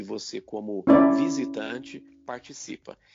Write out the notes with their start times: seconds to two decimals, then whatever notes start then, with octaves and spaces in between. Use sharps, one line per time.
0.87 C#4 E4 D5